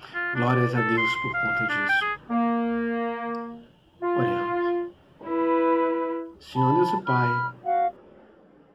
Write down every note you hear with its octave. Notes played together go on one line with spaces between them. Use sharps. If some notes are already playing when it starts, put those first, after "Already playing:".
F4
D4
D5
A4
C6
C6
F5
D4
G5
G#4
A#3
F4
E4 B4
A5 B5
B5 F6
F#4 F5 F#5